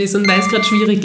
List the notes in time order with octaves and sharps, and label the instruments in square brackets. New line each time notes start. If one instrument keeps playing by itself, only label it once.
[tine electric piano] D6 C7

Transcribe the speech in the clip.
ist und weil es gerade schwierig